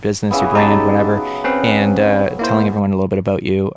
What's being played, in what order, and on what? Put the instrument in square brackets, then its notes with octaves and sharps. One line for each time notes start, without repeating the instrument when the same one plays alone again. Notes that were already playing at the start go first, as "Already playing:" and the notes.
[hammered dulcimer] C#3 E3 B3
[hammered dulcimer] F#3 [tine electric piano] D#4 G4 A5
[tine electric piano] C4 C#4 B4
A#3 E4 C5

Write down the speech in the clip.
business, your brand, whatever, and uh, telling everyone a little bit about you.